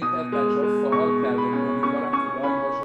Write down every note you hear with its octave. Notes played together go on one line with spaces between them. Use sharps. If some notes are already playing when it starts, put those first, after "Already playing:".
B2 D#6
G#3
G#3
B2 C#6
B2
B5
C#4
C#4 C#6
C#4 C#6
C#4 B5